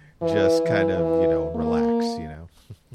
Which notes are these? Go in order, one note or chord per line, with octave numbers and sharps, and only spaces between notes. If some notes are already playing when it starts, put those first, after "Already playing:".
E3
E3
E3
A#3